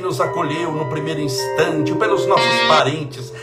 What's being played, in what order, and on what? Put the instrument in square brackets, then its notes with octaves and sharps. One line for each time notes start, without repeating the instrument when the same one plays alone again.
[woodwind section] A#4 D#5 B5
C5 A#5
D#4
F4 C5
[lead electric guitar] A#3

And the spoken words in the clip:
nos acolheu no primeiro instante, pelos nossos parentes,